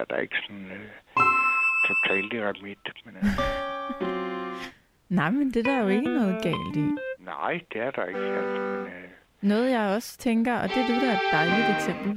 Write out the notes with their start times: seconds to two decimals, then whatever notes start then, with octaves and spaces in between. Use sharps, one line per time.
1.17 C6 E6 E7
3.38 C#4 G5 D6
4.00 F#3 C4 F4
5.65 B4
5.81 B3
6.06 B3
6.21 A3
6.53 C6
6.70 D4
6.97 C5
8.13 G3 B3
10.68 G4 A4
11.06 G5
11.46 D#3 A#3 C4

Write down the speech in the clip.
er da ikke sådan øh, totalt eremit, men øh, Nej, men det er der jo ikke noget galt i. nej, det er der ikke, altså, men øh, Noget, jeg også tænker, og det er du, der er et dejligt eksempel